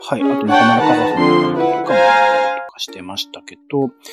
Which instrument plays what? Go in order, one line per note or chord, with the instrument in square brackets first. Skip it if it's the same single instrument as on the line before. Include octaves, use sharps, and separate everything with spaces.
[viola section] C#4 G#4
D4 C#5 F#5 G5 A5
D#3 B4 F#5 A5 A#5
D3 F3 C4 C6
E4 B4 F#5
C5 F5 G#5 A#5